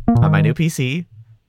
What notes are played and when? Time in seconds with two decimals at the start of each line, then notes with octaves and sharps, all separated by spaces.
0.08 A#3
0.15 A#2
0.22 D#3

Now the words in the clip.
On my new PC.